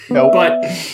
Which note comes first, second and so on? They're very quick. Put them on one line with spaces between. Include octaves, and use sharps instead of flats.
B3 D5 E5